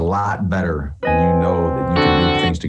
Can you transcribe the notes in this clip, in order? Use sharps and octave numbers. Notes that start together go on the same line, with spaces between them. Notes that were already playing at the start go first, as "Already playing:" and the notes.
C4 B4 D#5 G#5
D3 F#4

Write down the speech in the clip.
lot better when you know that you can do things to